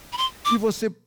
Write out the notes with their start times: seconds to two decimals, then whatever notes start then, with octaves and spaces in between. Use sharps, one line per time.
0.13 B5
0.18 C6
0.45 D6